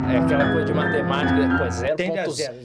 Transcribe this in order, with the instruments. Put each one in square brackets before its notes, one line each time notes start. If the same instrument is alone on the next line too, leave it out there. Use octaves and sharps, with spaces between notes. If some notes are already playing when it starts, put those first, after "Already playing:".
Already playing: [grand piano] D2 G2 C3
E3
G6
G#2 F#6 G#6
F3
G6 A6
F3
F2 F#6 G#6
F2 F6 G6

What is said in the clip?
É aquela coisa de matemática, pô, é zero tende ponto, a zero.